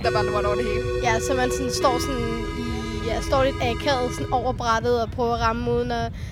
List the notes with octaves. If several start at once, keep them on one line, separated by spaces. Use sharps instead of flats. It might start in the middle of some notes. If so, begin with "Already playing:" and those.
F#4 B4
F#4
E4 G#4